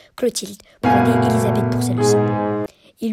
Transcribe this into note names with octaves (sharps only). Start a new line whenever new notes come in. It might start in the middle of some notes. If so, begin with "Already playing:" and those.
F#1 A#2 F#3 A3 B3 F5 G#5
G#2 G#4